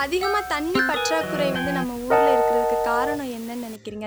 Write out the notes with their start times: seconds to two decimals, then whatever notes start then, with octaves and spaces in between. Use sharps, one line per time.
0.21 F#5 E6 G6
0.75 C4 E6 F#6 G6 A6
0.94 A#4 B4 G#5 D#6
1.21 E3 F#3 D#5
1.54 F3 G5 G#5
2.10 A#4 D#5 F#5 A5